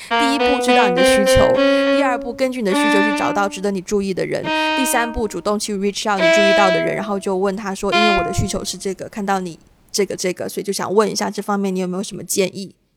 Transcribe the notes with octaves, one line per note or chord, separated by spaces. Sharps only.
A#3
B3
B3
C4
C4
C#4
D4
D#4
E4
F4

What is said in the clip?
第一步知道你的需求，第二步根据你的需求去找到值得你注意的人，第三步主动去 reach out 你注意到的人，然后就问他说，因为我的需求是这个，看到你 这个这个，所以就想问一下这方面你有没有什么建议